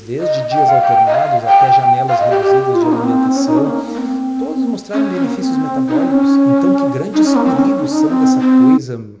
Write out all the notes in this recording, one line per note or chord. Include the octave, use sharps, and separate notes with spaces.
D#5
G5
F5
G5
D#5
F5
G5
F5
D#5
G4
G4
F4
D#4
A#3
C4
C#4
D#4
C#4
A#3
A#3
C4
C#4
C#4
A#3
C4
D#4
C#4
C4
C#4
D#4
C#4
A#3
C4
C#4
D#4
C#4
D#4
C4
C4